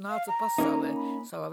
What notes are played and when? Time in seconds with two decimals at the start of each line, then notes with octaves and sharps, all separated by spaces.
0.09 F5
0.27 A#5
0.58 A#3 C#4 D#4
0.95 B5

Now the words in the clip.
nācu pasaulē savā